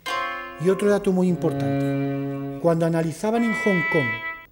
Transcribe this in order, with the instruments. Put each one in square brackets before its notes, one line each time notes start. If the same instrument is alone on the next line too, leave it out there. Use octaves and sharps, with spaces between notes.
[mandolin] C4 F4 C#5
[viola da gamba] C#3
[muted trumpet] E4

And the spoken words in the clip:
Y otro dato muy importante, cuando analizaban en Hong Kong